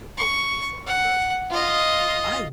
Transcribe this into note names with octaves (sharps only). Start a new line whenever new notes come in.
C#6
F#5
F4 D#5